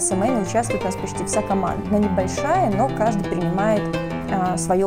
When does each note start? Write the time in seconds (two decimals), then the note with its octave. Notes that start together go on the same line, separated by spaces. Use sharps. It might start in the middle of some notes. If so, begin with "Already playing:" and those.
Already playing: F4
0.11 A2
0.28 F3 D5
0.46 A2
0.63 A2
0.70 C5
0.81 G2 A#4
0.98 D3
1.15 G2
1.33 D3 C5
1.50 G2
1.67 G2
1.85 F2
2.03 F2
2.20 C3
2.37 C3 D5
2.54 C3
2.72 C3
2.89 E3
3.06 E3
3.24 E3
3.41 E3
3.58 E3
3.76 E3
3.93 E3 C5
4.10 E2
4.28 E3
4.46 E3